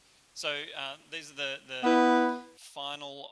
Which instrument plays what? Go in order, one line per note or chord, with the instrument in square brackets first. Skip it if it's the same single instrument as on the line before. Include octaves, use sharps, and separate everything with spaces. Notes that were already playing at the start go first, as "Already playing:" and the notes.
[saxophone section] B3 E4 B4